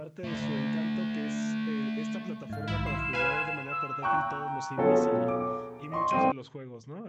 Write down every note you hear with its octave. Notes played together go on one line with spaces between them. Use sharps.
A3 D5
G#2 F5
B1 G#2 D#3 E4
C6 F6 C7 E7
B4 F5 G#5
E6
G5 A#5 C#6 F#6
B2 F#3 C#4 F4 G#4 A4
D6
D#5 C6 C#6
D2 G2 C4 D#7